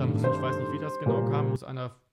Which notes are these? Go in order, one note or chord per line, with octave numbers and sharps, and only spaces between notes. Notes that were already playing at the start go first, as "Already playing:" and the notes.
Already playing: G2 D#3 A3 C4
C5
A#2 G3 A#3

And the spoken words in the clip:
Da muss, Mhm. ich weiß nicht, wie das genau kam. Muss einer